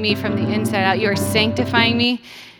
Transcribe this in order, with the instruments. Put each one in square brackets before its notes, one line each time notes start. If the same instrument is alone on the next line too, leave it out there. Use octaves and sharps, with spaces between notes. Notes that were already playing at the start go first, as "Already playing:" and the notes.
Already playing: [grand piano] G2
[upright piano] C3
[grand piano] A2 [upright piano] D4
[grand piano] A#2 [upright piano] G3
[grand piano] A2
[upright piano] C3
G3
[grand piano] A2 [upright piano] G3
[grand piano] G2
[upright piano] C3
[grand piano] G2 [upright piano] D4
[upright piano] C3
[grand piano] A2 [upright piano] C3